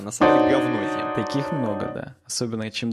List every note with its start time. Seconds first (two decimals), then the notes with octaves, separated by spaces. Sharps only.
0.21 D4 D#4 F#4 C5 C#5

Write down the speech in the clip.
на самом деле говно темка. Таких много, да. Особенно, чем